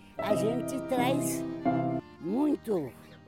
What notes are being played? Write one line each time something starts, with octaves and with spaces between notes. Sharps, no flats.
E5
C3 E3 D#5
C3 E3
C3 E3 F5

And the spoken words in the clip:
a gente traz muito.